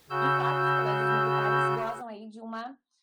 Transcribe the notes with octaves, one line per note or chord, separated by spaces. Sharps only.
C#3 F#4 E6 G6